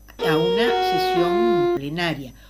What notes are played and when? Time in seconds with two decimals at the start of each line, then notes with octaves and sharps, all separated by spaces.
0.19 A#4
0.67 F#4
1.17 F4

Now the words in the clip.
a una sesión plenaria.